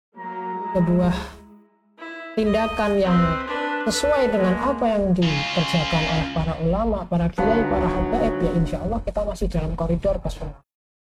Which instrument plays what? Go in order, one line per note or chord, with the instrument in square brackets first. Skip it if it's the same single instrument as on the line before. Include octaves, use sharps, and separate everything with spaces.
[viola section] F#3 A#3 [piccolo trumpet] A#5
[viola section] G#3 E4
[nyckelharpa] E4
D#5
C4 B4
D4 B4
A4 B4
G#3 A#3
[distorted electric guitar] C#3 F4
[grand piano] G1 [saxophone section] G#2 C#3 F#3 [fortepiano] B3 [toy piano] F#4 F5 A5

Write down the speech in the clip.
sebuah tindakan yang sesuai dengan apa yang dikerjakan oleh para ulama, para kiai, para habaib, ya insya Allah kita masih dalam koridor ke sunnah.